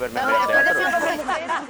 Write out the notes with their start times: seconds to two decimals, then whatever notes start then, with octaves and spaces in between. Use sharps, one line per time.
0.25 F6
0.32 B5
0.39 D6
0.46 D#5
0.53 G#6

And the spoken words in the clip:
verme no, al teatro.